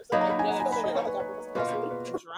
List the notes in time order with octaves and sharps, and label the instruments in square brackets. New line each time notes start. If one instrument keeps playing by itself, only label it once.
[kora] F#3 A#3 D#4 [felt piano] B5
[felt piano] A#5
B5
G#5
F#5
G#5
B5
D#5
C#5
B4
B4
[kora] B2 A#3 F4 A#4 [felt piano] B4
[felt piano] G#4
B4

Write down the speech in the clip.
So like, who's Yeah, filming the helicopter? Must have also been a a drone.